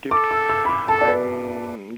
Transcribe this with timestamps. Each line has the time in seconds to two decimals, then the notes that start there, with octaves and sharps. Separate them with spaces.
0.11 A4 D6
0.31 E6
0.49 E6
0.65 B5
0.69 D6
0.88 A4 A5
1.01 D5
1.08 B4